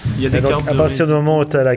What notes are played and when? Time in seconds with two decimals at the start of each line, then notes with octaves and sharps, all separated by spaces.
0.05 A#2 D3 G3 G#3
0.17 F#1
0.30 D1 G2 D#3
0.44 G1 C2 D3
0.60 D3
0.74 F1 D#3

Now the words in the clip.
Il y a des donc, cartes à de partir du moment où tu as la